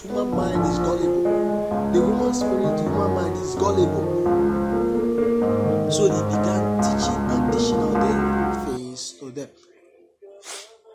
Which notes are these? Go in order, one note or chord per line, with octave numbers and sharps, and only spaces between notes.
B3
A#1
A#1
F3
F3
G#3
G#3
C#2
B3
B3
G#3
D#3
F#2
F#3
F#3
F#2
D#3
F3
C#2
F3
A#3
A#3
A#3
G#2
D#3
D#3
G#2
G#2
G#3
C#2
C#2
B2
A#3
C#2
C#2
F#3
F#3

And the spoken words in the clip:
human mind is gullible. The human spirit the human mind is gullible so he began teaching and things to them.